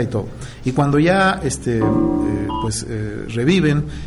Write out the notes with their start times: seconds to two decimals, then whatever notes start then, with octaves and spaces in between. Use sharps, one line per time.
1.81 E3 F3 A#3 D4 E4 F#4
2.49 A5 B5